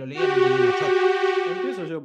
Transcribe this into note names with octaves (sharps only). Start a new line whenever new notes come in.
F#4 G4